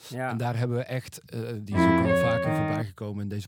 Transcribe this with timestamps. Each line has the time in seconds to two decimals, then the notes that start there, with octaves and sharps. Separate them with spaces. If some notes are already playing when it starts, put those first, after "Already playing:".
1.73 F2 E4
2.07 C#5
2.45 D#3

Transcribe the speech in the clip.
ja. En daar hebben we echt, eh, die is ook al vaker voorbij gekomen in deze